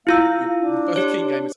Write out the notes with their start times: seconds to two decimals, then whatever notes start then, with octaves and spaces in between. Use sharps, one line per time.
0.07 E4 F4 F5 E6
0.59 D4
0.96 G4 C#5